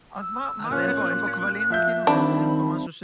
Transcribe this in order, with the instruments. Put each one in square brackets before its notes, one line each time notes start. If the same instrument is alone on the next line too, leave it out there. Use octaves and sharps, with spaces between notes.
[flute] E6
[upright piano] A#2 C#4 [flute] F#6
[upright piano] F3 E5 G6
[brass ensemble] D#3 G3 C4 [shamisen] D4 [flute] B5